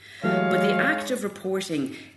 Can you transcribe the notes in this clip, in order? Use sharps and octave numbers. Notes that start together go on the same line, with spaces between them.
E3 F#3 G#3 A3 G4 C#5 F5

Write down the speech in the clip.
But the act of reporting